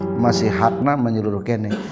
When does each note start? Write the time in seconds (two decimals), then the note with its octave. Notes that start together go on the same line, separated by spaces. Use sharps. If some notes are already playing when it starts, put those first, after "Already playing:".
Already playing: F#2 E3 G3
0.27 F#2 E3 G3